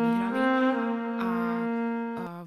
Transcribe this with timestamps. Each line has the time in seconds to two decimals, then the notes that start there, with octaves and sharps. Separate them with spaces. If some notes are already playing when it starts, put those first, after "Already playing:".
Already playing: A#3
0.33 C4
0.78 A#3